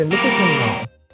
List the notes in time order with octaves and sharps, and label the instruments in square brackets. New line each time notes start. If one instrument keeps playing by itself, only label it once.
[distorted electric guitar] G3 A#3 [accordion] A#5 D6